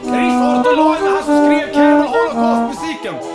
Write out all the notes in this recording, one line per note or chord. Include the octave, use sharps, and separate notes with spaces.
B3
B4
D#4
G4
D4
D4
A#4
A#3